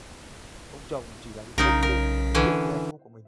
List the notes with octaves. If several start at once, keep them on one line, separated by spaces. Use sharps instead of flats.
B1 C#3 D#4 A#4
A#4
D3 E3 C#4